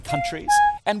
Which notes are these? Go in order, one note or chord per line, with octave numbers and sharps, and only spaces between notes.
F5
G#5